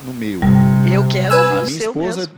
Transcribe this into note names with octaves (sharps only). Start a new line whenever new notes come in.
G1 C3 G3
B4 G#5 E6